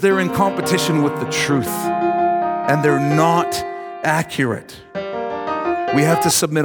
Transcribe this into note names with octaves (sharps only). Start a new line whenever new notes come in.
C4
A#3
G3
D#3
D3
D#3
D#3
F3
G#3
F4
F4
F4
D#4
D#4
F4
G4
F4
G3
A#3
D4
D#4
F4
G4
G#4